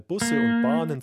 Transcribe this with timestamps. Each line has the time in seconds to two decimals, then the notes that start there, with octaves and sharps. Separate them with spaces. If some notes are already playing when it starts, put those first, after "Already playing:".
0.22 A#3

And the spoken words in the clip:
Busse und Bahnen